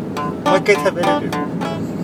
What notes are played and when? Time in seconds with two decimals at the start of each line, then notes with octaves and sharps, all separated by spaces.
0.17 D3
0.46 G3 D4
0.75 D3
1.03 G3 D4
1.32 D3
1.61 A3 C#4 E4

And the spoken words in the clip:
う一回食べれる。